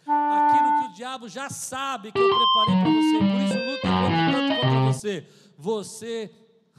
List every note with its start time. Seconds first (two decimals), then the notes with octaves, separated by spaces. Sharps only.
0.07 D4
2.16 G4
2.32 C6
2.68 F#3
2.86 D#4
3.21 G3
3.51 C5
3.84 F#2
4.07 E3
4.28 C#4
4.50 D#5
4.62 C3